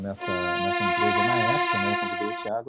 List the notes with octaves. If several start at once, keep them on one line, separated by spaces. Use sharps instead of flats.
F4